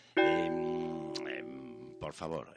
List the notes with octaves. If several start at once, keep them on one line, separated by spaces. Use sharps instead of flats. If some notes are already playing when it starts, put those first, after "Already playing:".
E4 F#4 D5 G5